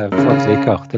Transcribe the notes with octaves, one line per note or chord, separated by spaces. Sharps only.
F#2
C#3
D3
C#3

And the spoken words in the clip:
folk liker. De